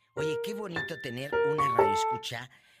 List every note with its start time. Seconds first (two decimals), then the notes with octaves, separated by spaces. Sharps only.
0.17 A#4
0.76 A6
1.32 A#4
1.58 C#6
1.79 A4